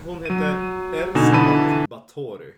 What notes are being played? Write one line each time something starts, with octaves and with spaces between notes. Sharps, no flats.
F#3 D#7
B2 D3 D#4 G#5 E7
D3 E3 A5 B5 D#7